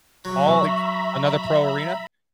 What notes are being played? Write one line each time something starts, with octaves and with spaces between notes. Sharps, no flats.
F#3 E5 A#5 B5 C#6